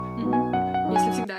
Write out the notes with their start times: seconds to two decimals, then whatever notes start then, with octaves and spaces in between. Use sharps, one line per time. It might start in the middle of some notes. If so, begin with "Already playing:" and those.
Already playing: B1 C#6
0.22 B2 B3 D#4
0.33 G#5
0.53 F#2 F#5
0.74 F#5
0.85 F#3 D#4
0.96 G#5